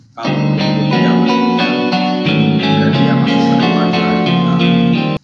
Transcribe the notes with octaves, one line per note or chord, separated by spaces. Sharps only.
D2 D3 G3 C4 D#4
D2 D3 G3 C4 D#4
F3 A#3 C#4 F#4 B4
F3 A#3 C#4 F#4 B4
F#3 B3 D4 F#4
F#3 B3 D4 F#4
G#2 D#3 F#3 A3 C#4
G#2 D#3 F#3 A3 C#4
C#2 C#3 F3 A#3 C#4
C#2 C#3 F3 A#3 C#4
F3 A3 D4 F#4
F3 A3 D4 F#4
F2 C#3 F3 A#3
F2 C#3 F3 A#3
D#3 G3 C4